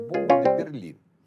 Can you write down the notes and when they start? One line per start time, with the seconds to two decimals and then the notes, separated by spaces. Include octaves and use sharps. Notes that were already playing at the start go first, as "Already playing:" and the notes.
Already playing: A#3
0.14 C#2 F4 G#4
0.30 C#4 F4
0.45 G3 C4